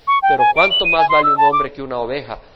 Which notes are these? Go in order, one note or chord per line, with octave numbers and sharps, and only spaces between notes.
C#6
G5
G#5
D7
F#7
D#7
G#5
C6
E6
A5
D6